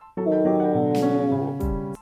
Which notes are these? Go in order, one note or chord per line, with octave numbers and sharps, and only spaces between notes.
F#3 A4
A4
F#3 G4
F#5
B2
C#4
C#3
G3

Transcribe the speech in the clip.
o